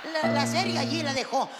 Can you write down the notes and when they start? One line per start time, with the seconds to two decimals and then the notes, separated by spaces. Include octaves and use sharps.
0.23 A#2 E5
0.63 A#2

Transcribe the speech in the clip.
la, serie allí la dejó.